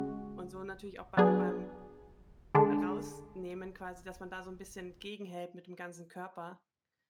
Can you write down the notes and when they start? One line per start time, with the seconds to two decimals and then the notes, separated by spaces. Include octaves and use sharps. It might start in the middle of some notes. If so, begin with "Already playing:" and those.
Already playing: C#3 G#3 F#4
1.17 F#3 B3 D4 G#4
2.55 D3 G#3 D4